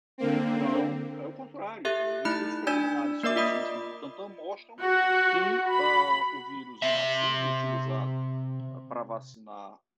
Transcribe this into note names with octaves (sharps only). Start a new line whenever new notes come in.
D3 A#3 C4
G4 A4 E5 F#6
A3 D#4 E4 B5 F#6
D4 D5 G#5 E6 G6
A#3 A#4 D5 E5 D6
F4 D5 D#5 B5 D#6
F#4
B5
C3 E5